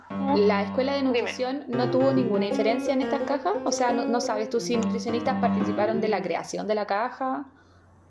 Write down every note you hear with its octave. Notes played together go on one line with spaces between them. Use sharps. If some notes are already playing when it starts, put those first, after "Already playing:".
G2
G2
C3
A#2
C3
G3
G#3
C#4
C#4
C4
A#3
C4
C4
C4
C#4
C4
F3
G2
G#2
G2
G2
G#2
A#2
G3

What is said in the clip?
¿Mm? ¿La escuela de nutrición no tuvo ninguna diferencia en estas cajas? O sea, no, no sabes tú si nutricionistas participaron de la creación de la caja.